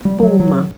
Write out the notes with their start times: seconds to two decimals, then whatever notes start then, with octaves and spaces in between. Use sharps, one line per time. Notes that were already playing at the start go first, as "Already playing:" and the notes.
0.05 G3
0.23 F#3
0.40 F#3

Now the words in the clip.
Puma.